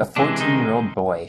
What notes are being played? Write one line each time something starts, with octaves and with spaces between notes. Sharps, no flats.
C3 E3 G#3 D4
D#3 D#4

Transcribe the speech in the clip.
a 14 year old boy,